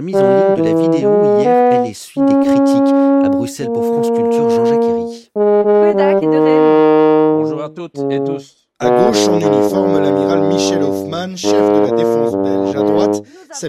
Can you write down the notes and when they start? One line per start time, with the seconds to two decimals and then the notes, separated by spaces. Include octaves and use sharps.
0.14 G3
0.57 E3
1.02 G#3
1.44 B3
2.17 C#4
2.46 C#4
3.61 A#3
5.36 G#3
5.65 G#3
5.93 G3
6.22 D#3
7.96 C#3
8.83 B2
9.12 G#2
9.41 G#2
9.70 G2
11.44 G#2
11.88 A#2
12.31 G2
12.75 G#2